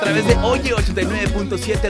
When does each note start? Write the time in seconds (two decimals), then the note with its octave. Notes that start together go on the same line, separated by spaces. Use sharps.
0.07 D#3
0.16 G#2
0.25 F#2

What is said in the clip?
través de Oye 89.7.